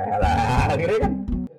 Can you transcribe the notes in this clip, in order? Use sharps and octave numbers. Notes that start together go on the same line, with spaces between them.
D#2
F2 G#2
G3 C4
F#3 B3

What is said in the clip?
Lah akhirnya kan